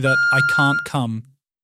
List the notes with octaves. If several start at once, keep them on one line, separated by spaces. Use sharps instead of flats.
F6